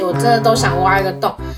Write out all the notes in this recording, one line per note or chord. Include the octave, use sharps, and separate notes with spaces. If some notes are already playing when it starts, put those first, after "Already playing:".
C#3
C#3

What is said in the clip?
我真的都想挖一个洞。